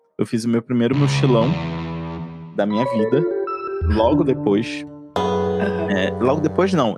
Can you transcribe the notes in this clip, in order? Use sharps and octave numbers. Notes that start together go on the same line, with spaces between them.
C#2
E2
B5
C#5
A4
F4
G4
E6
G4
E2
D3 D4
F#2 A2 B3 G#4
G2